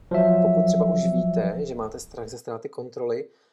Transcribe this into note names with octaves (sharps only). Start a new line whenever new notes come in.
F3 F#3 E5